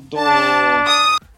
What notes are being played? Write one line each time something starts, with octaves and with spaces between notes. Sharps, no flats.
D4 A5
D#6